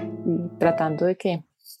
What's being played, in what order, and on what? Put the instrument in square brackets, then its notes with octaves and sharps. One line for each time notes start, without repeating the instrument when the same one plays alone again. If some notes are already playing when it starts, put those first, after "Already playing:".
Already playing: [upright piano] A2 F3 G#3 E5
E5